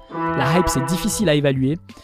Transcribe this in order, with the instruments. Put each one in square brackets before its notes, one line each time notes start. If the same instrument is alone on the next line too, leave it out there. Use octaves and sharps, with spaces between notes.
[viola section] E3